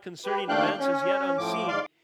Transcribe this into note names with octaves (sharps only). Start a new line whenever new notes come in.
G4 B4
D#2 A3 D4 F5 G5 F#6
C#4
A2 F3 D6
G#2 D5 F5 C6